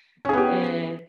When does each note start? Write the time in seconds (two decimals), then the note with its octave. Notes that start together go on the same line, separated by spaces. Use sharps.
0.25 C#4
0.29 G#4
0.33 B3
0.37 G4